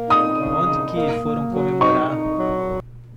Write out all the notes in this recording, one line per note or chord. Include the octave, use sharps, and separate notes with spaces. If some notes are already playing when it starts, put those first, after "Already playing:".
Already playing: A#3
D#4 D#6
C#3
D#4
A#3
A#3
F#3
D#4 C#6
D#4
F#3